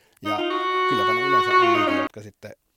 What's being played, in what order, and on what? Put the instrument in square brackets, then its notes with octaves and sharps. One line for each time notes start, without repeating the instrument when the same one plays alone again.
[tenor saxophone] D#4
F4
F#4
F#4
F4
D#4
C#4